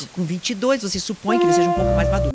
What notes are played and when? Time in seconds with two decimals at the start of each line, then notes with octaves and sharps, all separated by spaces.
1.29 F4
1.77 B1 G3 D5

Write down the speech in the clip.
Porque com 22 você supõe que ele seja um pouco mais maduro.